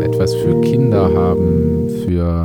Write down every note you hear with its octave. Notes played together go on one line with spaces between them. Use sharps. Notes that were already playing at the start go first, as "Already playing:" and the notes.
Already playing: A#2 F3 D#4 G4 A#4
D#3 A#3 F4 A#4
G3 D#4 G4 A#4
C3 D#3 A#3